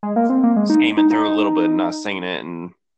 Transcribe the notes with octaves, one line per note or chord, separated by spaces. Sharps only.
G#3
A#3
C4
A#3
G#3
D#4
D#4
D#4